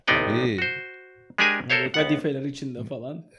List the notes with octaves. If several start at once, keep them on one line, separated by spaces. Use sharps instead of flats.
A1 C3 B3 D#4 D5 G5
F#4 C5
G#3 D4 G4 G#4 A#4 G#5
A4 A#4 C5 C#5 F5
C#2 B3 F#5